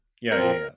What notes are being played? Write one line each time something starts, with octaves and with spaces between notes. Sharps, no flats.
A#2 F3 C4 A#4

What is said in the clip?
Yeah, yeah, yeah.